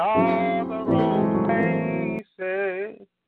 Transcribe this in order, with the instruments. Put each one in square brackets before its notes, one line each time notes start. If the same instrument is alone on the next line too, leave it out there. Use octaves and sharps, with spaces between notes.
[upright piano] F#3 C#4 E4 G#4 [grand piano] C4
[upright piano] A2 E3 C4 [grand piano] A3
[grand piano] A3
G#3
F#3
F#3
F#3
[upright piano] E3 A3 C4 F#4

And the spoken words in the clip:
all the wrong places.